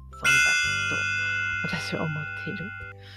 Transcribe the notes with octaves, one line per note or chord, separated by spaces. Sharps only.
F6 F#6 C7 D#7 E7 F#7